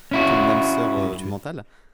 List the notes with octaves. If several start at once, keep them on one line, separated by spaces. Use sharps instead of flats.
C#4 E4 F#4